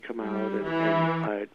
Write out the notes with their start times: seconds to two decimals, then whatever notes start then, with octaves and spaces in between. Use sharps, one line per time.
0.21 G3
0.63 E3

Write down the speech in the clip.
come out, and and I